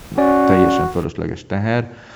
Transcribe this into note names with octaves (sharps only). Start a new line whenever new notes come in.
C#4 F#4 D5